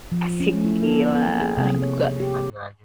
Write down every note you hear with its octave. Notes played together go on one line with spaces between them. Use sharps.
F3
C#4
E4
A4
B3
A#3
G#4
C3
C#5
G4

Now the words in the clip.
Asik Hmm, gila. God. Lagi.